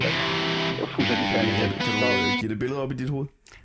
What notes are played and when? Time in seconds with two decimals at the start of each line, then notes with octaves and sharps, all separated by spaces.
0.01 C3 E3
1.00 G2
1.81 B3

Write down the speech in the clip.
altså. Jeg var fuldstændig færdig. Kan, kan, du øh, give det billede op i dit hoved?